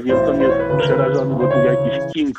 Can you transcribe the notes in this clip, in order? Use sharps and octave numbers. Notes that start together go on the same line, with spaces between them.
B1 A2 E3 C5
C5
C#5
B4
D2 C#3 E3 B4
A#4
B4
D2 C#3 E3
C5
C#5
C#3 E3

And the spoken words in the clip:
więc on jest przerażony, bo tu jakiś King